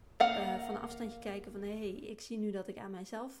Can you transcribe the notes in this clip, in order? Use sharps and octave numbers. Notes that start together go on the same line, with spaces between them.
A#3 F5 F#5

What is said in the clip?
uh, van een afstandje kijken van hé, hey, ik zie nu dat ik aan mijzelf